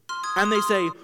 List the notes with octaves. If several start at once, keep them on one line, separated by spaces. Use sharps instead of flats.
C6 F6
D#6 G#6
C6
D#6
C6 F6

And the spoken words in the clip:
And they say,